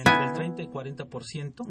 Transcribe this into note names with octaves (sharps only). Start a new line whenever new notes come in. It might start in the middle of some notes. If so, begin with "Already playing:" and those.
B3 E4 G#5